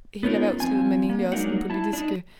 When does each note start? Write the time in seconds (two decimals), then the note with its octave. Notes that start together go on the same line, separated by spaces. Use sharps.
0.23 B3 C#4 D#4 F4 A#4
0.60 F3 C4 G#5
1.10 A#3
1.32 F#3 G#3 A#3 D4 D#4 F#5
1.70 E4 A5
1.93 D4 D#4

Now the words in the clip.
hele erhvervslivet, men egentlig også den politiske